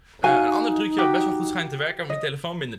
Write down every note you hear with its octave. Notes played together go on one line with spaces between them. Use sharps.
D#4 F#4 F5 G#5
F#4 G4
D#5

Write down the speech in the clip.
Eh, een ander trucje wat best wel goed schijnt te werken om je telefoon minder